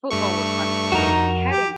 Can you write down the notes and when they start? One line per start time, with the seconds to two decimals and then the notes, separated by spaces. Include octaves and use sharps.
0.11 G2 A3 C#6
0.92 F2 D#4 F#4 A#4 A#5
1.51 G4